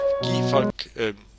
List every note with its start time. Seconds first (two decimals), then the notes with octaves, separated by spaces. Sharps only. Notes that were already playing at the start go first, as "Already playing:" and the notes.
Already playing: C#5
0.21 B2 F#3
0.55 G#3